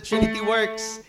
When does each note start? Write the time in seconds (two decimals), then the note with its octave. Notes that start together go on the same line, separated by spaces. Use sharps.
0.12 A3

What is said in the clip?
Trinity works